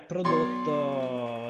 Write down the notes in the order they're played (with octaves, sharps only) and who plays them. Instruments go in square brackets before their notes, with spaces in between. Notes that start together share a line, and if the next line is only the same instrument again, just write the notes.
[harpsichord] B1 C#5 D5 [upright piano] C6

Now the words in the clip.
prodotto